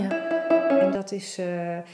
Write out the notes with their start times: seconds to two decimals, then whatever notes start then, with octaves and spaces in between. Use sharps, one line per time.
0.11 E4
0.31 E4
0.50 E4
0.70 C#4